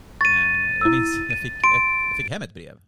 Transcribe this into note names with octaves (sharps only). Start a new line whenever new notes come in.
C#6 A6 D#7
E4 E6
D#7
C6 D7